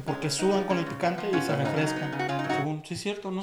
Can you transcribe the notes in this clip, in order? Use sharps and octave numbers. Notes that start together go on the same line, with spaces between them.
G#3 C#4
C#3
B3 D#4
F3
G#3 C#4
C#3
B3
F3
B3 C#4 F4
C#3
C#3 D#4
C#4
F#3
D#4
B3
C#3
F#4
C#3 C#4 F4
D#4
F#3
D#4 F#4